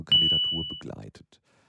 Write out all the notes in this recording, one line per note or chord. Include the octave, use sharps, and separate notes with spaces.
F#7